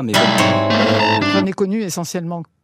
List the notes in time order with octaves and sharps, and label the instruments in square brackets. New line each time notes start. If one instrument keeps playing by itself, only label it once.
[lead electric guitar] B1 [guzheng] G3 E4
[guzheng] G#2 C4 C#5
[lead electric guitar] A3 A#3
A5 A#5
D4